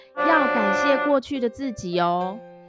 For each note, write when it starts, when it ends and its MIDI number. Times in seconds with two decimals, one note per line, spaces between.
0.18 1.11 53
0.18 1.11 54
0.18 1.11 62